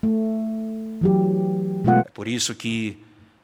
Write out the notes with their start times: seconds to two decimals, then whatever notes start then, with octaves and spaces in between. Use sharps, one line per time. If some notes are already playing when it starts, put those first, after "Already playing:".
0.03 A3
1.01 E3 F#3 G4
1.84 B2 G#3 A3 B3 F4 F#5